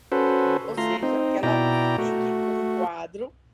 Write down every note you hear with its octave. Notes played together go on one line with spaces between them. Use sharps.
C#4 F#4 A4 B4 C5
A3 F4 A#5 C6
C4 D#4
B2 E4 D5 G5 A#5
A3 F#4